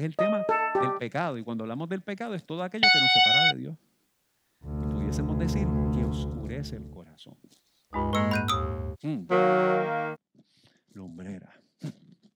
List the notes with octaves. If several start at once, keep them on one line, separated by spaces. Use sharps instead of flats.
D#5
A4
G4
F#5
F1 D2
C#2 G2 G#3 D#4
A2 G#3 A#3 B4 E6
D2 G2 B5 F#6 G6 D#7
D#2 D#6 E6
D#3 F#3 A#3